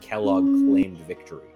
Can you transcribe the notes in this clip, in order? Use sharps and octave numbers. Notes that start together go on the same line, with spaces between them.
C#4